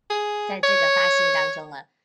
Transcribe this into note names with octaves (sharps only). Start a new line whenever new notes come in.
G#4
C#5